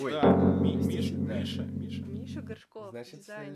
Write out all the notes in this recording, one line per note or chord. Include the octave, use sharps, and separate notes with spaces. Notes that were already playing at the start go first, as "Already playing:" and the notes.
F#2 C#3 G3 A3 A#3 C4